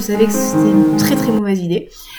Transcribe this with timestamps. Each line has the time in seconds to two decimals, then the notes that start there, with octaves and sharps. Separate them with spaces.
0.14 G#3
0.34 C4
0.53 D#3
0.73 D#3
0.93 G#3
1.12 C4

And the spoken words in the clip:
savais que c'était une très très mauvaise idée